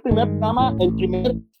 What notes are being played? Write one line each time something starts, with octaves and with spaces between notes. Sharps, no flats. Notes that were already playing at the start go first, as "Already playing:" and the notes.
G2 D#3 G#3
E2 A2 C#4
A1 A2